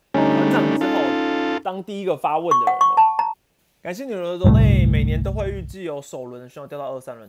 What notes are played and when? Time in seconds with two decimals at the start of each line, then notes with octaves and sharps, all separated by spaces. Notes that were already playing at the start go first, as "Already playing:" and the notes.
0.14 D3 G3 A3 C#4 D#4
0.81 F4 A4
2.51 C#6
2.67 F#5
2.81 C#6
2.97 A5
3.19 A#5
4.44 G1 C2 A2 A3